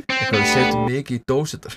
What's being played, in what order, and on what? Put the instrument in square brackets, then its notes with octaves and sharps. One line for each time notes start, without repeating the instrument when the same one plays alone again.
[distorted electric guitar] C4
[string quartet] D2 D3 G3 [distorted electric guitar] B3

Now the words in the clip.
en hvað við setjum mikið í dósitar.